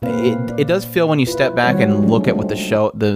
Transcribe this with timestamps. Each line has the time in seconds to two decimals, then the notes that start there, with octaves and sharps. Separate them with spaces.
0.02 A#2 A#3 C4 B4 F5
0.49 D5
1.27 E4 F4 B4
1.64 D#3 G3 C4 F#4 C#5
2.02 F3 F#3 G#3 A3 C#4 D4
2.27 C4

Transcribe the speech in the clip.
It it does feel when you step back and look at what the show the